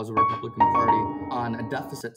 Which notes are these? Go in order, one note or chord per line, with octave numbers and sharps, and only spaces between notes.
C#6
A#5
C#6
A#5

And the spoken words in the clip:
as the Republican Party on a deficit